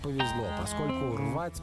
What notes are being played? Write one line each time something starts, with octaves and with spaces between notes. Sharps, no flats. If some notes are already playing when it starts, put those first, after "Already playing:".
G#3 G5 A#5
G#3
G#3
C4
C#3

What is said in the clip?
повезло, поскольку рвать